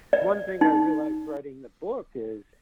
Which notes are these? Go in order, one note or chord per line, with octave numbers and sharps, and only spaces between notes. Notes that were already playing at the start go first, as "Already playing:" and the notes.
D5
D#4